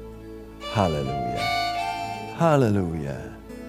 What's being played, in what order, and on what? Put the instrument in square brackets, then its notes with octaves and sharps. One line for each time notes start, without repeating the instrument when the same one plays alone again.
[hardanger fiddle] D5
[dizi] F5
[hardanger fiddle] D5 F#5
G5 A5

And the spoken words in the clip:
Halleluja. Halleluja.